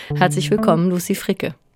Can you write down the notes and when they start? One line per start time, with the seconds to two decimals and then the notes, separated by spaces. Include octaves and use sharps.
0.10 D3
0.58 A3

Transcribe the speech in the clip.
Herzlich willkommen, Lucy Fricke.